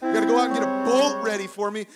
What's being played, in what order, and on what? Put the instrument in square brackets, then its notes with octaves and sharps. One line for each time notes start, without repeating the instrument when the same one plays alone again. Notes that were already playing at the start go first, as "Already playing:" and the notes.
[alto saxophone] C4 [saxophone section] E4
[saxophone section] G3 G#3 C#5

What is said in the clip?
you got to go out and get a boat ready for me.